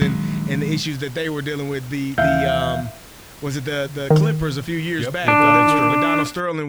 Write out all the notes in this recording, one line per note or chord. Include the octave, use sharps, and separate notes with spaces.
A#1 D#3 F#3 G#3
D#2 E3 E5 F5 G6
D#3
D4